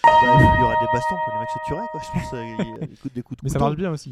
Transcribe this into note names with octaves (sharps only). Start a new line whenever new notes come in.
D#5 A#5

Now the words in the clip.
bah, il y aura des bastons, quoi. Les mecs se tueraient, quoi. Je pense, euh, il y a des coups, de Mais ça marche bien aussi.